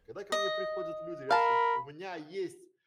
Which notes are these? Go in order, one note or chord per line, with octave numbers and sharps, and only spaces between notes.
D#5
A#4 F5 A5 B5